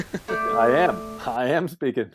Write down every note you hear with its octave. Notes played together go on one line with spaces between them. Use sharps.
A3 D5 G6